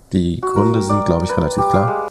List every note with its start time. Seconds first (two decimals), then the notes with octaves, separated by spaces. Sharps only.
0.43 F#4
0.56 A#4
0.74 G5
0.89 D5
1.29 B4
1.58 G4
1.73 F5
1.87 G#3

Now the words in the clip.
Die Gründe sind, glaube ich, relativ klar.